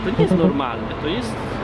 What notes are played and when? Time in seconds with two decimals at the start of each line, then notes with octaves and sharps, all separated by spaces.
0.19 E3
0.31 F#3
0.43 F#3